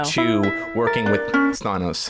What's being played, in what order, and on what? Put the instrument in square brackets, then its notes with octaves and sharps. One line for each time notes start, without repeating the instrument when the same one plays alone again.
[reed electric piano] E4
[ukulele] E5
[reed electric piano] A#4 A6
[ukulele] D4
C#4